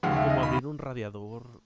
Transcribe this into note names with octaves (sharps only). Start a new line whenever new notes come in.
D#2 C#3 G#3 F#5
E5
D#5
B5